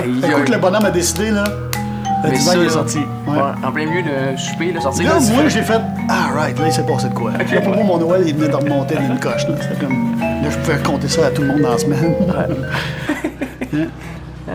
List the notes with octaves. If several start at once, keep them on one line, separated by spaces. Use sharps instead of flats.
B2 G#5
G#3
E2
E2
B2
G#3
G3 G5
A#3
A#2
A#2 F#5
G3
A#3
C#3 A5
F3
G#3
F#2 G#5
C#3 F5
F3 F5
G3 F#5
A#3
B2
B2 G5
G3
A#3
F3 D#5
D5
D#5
G#3
C3
C3 C#5
F3
G#3
C#3 D5
F#3
A#3
E2 E5
C#3
F#3
C3 B4
D#3
A#4
F#3
E2 C5
C3
D#3